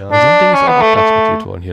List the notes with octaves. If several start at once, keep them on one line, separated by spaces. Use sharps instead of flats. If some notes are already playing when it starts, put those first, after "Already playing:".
D4
C#4
B3
A3
A3